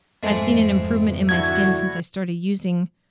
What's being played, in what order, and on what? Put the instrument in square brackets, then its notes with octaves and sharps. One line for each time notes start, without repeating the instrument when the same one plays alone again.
[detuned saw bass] F2 [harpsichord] G#2 G#3 A3
[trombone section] D3 E4 F#4 [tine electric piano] G#6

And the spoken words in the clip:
I've seen an improvement in my skin since I started using